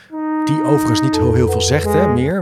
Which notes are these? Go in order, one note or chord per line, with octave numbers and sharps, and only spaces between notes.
D#4
F2 A4 A5
B4 F#5
G#3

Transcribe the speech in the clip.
die overigens niet zo heel veel zegt, hè, meer.